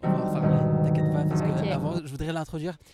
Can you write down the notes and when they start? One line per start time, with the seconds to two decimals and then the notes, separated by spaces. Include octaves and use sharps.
0.03 D#3 F#3 G3 A3 C4 D4
0.42 D2 G#2 B2 D#3 F#3 G3
0.98 A#6
1.30 E1